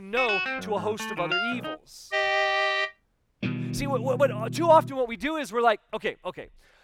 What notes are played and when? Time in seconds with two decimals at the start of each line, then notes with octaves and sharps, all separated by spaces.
0.17 F#4
0.29 F#4
0.46 C4
0.58 F#2
0.77 G#2
1.00 A3
1.17 D#3
1.32 F5
1.52 B1
1.64 D#4
2.12 G4 D#5 G5
3.43 B2 D#3 E3 G3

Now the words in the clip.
no to a host of other evils. See, what, what, what, uh, too often what we do is we're like, okay, okay,